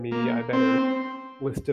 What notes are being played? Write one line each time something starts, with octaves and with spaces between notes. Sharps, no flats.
A#3
C4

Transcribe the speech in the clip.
me i better list to